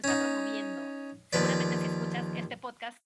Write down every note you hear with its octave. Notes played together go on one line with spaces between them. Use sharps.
C#4 D#4
D#2 F3 B4 D5